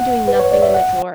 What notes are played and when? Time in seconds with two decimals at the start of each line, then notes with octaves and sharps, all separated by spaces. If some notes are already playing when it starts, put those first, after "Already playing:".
Already playing: F#5
0.28 B4
0.40 C#5
0.52 D5
0.62 E5
0.74 F#5